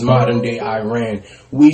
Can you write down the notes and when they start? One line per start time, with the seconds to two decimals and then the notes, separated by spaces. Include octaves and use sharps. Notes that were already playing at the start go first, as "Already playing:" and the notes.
0.08 B2 A3 C#5
0.15 B4
0.23 C#5
0.35 B4
0.61 G#4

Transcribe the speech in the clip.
modern day Iran. We